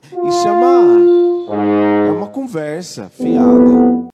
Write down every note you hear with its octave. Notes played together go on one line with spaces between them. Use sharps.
F4
G#2
F2 A2 G3 B3